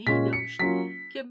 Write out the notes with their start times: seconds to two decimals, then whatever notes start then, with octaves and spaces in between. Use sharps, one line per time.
0.06 A#2 G#3 C#4 F4 B6
0.33 C#7
0.59 F#3 A#3 C#4 F4 B6